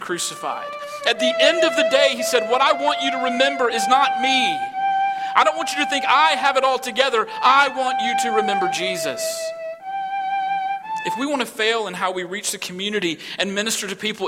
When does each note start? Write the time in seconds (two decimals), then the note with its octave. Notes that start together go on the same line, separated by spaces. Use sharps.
0.16 D5
1.17 E5
2.19 E5
2.69 F5
3.72 G5
4.73 G5
5.25 G5
7.29 A5
7.80 G5
8.82 E5
9.84 G5
10.85 A5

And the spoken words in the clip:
crucified. At the end of the day, he said, What I want you to remember is not me. I don't want you to think I have it all together. I want you to remember Jesus. If we want to fail in how we reach the community and minister to people,